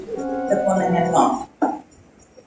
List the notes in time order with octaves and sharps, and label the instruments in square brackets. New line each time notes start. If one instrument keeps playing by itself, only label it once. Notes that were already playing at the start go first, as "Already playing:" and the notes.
[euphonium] C4 [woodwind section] C#4 [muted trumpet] F#5
[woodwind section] E4 F#4 [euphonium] B4